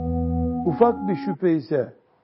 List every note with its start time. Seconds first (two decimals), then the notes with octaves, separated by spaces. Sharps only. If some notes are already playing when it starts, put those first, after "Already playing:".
Already playing: E2 E3 B3
0.67 C#4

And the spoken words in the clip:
ufak bir şüphe ise,